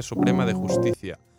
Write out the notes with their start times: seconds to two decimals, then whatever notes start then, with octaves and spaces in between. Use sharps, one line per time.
0.15 F#2 C#3 F#3
0.69 A#2 F3 C5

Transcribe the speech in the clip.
Suprema de Justicia,